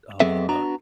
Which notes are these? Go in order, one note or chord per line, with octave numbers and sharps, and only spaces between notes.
F#3 B3 C4 G#4 A4 E5
B3 D4 F#4 A#5